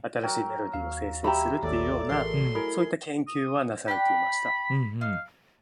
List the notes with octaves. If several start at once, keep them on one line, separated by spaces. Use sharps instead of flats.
F#3 A#4 G5
D#2 F5
F#3 G4 E5 A#5 B5
G#1 D#2 A2 D5
A1 G#4 A#4 D5 C6
E4 G#4 A#4 B5
D#6
D5 G5 B5 F#6
D#4 F5